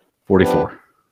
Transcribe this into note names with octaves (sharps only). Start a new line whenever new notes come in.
F3 B3 D4 G4 B4